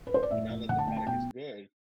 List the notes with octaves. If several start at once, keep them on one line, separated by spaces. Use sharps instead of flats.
B4
C5
D5
A2 E5
A2
D3 F#5
A5
A3 G5
A5
B2 G5